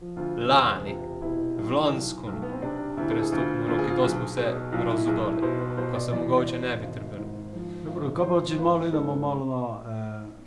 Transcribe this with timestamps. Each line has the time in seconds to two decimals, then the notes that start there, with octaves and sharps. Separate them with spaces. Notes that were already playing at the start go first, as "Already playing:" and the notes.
Already playing: F3
0.16 D2 F4
0.51 E1 G#4
0.86 C3 F4
1.21 B2 E4
1.57 B1
1.92 B1
2.27 B1
2.33 A3
2.42 B3
2.52 C4
2.62 C3 D4
2.97 D2 E4
3.12 A4
3.22 G#4
3.32 D2 F4
3.67 D2 F4
3.79 G#4
3.90 F4
4.02 B1 G#4
4.37 B2 G#4
4.72 B1 F4
4.90 E4
5.07 B1 G#4
5.25 E4
5.42 B2 C5
5.60 B4
5.70 B4
5.77 B2 C5
5.95 D5
6.12 E2 D5
6.38 D5
6.48 B2 C5
6.83 G#1
7.18 G#2
7.53 F3
7.88 G#1
8.23 F3 C5
8.50 C5
8.58 G#1 B4
8.93 G#2 A4